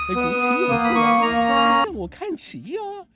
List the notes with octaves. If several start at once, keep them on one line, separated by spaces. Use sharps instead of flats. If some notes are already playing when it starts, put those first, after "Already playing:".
Already playing: D#6
B3
B3
A#3 D#6
B5
A#3 C#6
A#3 A#5
C#4